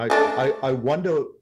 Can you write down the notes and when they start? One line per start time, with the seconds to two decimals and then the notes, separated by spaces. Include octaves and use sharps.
0.10 G#3 A3 D4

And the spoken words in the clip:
I, I, I wonder.